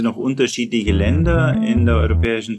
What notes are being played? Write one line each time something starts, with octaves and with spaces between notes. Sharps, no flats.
E2
F2
B1
C3
A3
F#2
D#2
E2